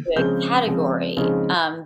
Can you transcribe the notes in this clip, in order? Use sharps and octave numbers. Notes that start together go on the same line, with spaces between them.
C#3 F3 G#3 C4 G6
C#3 F3 G#3 C4
C#3 F3 G#3 C4 D#4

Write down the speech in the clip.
a category um,